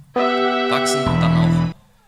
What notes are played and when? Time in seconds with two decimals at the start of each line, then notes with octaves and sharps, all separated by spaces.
0.16 B3 G4 E5 F#5
1.06 E1 E3 B5